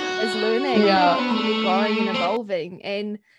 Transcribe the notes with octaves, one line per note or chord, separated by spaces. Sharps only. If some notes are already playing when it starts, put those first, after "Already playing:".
Already playing: F#4
F#4
E4
D4
C4
B3
A3
C4